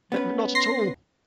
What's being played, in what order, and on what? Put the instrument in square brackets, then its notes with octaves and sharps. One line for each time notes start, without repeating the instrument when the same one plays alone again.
[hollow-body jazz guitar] B3 C#4 B4
[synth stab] C6 A#6 C7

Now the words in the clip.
There, not at all.